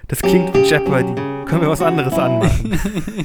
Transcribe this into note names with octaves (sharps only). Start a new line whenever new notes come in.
F#3 C#4 G4
C#3 G4
F#3 C#4
C#3
F#3 C#4
C#3 F#4
F#3 C#4 E4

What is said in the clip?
das klingt wie Jeopardy. Können wir was anderes anmachen?